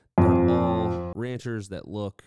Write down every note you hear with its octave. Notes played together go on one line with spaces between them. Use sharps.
F2